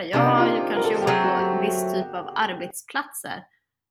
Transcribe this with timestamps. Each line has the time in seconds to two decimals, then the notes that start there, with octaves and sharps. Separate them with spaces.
0.13 C3 F3 A#3 D4
0.26 D#4
0.38 F4
0.77 A#4
0.84 A4
1.02 G4
1.07 F#3 A3 C4 G#4
1.23 F#4
1.38 G4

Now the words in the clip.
Jag har ju kanske jobbat på viss typ av arbetsplatser